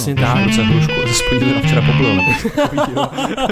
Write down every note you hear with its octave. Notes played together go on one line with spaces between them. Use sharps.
C3
G3
A3
D#3
B4
F4
B4
C#4
D#3
D2
C#4
A5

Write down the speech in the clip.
Přesně tak. v ruce hrušku a ze to včera poblil, nebo